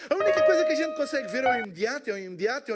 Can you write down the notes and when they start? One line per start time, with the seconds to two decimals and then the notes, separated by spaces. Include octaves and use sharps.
0.20 D#5
0.28 C#5
0.37 D#5
1.46 F#5